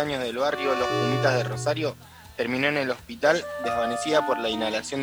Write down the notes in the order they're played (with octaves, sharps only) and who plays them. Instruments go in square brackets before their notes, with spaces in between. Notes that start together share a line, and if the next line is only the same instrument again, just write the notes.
[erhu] F#4 [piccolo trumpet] D5
[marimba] B2 D#4 G#4
[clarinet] C5
D5
[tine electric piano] F5 D#6
[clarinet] D4
D#4